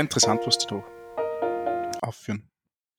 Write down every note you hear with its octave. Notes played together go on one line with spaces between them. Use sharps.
F4 A#4
A#4 D#5
F4 A#4
F4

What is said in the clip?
interessant, was die da aufführen.